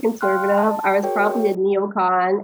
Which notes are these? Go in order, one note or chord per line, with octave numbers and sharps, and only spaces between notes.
F5 G5 C6 F6 F#6
A5
F#4 G#4 A#4 C#5 G5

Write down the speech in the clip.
conservative. I was probably a neocon